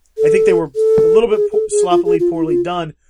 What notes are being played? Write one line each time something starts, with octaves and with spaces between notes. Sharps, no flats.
A4
A4
G#4
A4
G#4
F4
G#4
F4
E4
F4